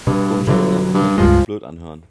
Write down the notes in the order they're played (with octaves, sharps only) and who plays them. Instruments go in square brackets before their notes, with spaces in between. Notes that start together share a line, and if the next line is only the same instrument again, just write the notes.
[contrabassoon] G2 [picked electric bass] B2
[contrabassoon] G1 [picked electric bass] B2 D3 F#3
[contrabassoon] G2
[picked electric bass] C#2 G2 G#3 [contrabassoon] F3